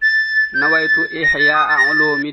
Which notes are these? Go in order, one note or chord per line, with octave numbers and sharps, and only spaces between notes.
A6
G6
A6
A#6
A6
D#6
A6
A#6
A6